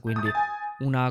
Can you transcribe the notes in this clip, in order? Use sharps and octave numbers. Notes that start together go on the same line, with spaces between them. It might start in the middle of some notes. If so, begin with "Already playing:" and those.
G6
D#6
A6
G#5